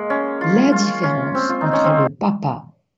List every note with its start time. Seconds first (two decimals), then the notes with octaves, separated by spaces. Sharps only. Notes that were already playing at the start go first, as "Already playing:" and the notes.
Already playing: G#3 A#3
0.10 C#4
0.41 F4
0.72 F4
1.03 C#4
1.35 C4
1.49 F4
1.61 D#4
1.73 C#4
1.84 C4